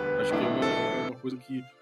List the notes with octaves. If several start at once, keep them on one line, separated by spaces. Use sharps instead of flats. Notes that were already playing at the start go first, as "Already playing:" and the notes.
Already playing: E1 D2 D3 G3 B3 B4
B1 A2 E3 A3 D4
A4